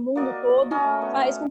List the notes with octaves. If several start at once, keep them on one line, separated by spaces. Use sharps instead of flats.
A#3 F#4 D5 D#5
C#4 D#5 A#5
A3
B3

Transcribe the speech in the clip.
mundo todo faz com